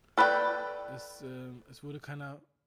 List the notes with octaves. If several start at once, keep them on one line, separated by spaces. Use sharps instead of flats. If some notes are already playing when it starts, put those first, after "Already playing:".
A4 B4 D5 D#5 G5